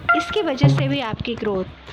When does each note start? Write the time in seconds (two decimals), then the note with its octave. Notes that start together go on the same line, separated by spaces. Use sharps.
0.09 F5
0.63 C#3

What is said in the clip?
इसकी वजह से भी आपकी ग्रोथ